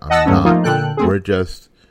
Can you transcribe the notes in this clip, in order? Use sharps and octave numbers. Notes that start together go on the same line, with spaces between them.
D#5 F#5 A5 E6 A#6
G2 F#3 A3 B3 C#4
F3 A3 A#3 D#4 F4
A#2 D3 A4 G5 F#6
A3 C4 G#4